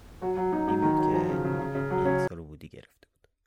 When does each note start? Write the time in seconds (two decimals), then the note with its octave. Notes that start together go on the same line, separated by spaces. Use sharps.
0.21 F#3 F#4
0.37 F#3 F#4
0.52 F#3 D#4
0.67 F#3 D#4
0.82 D#3
0.98 F#3
1.14 F3
1.29 C#3
1.44 C#3
1.59 C#3
1.75 C#3
1.90 F#3
2.05 C#3 C#4